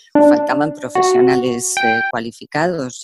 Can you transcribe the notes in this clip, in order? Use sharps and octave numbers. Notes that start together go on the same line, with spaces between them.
D4
F#4
G5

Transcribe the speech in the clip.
faltaban profesionales eh, cualificados